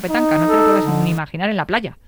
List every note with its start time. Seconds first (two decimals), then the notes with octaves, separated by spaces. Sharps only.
0.11 D#4
0.48 A4
0.82 D3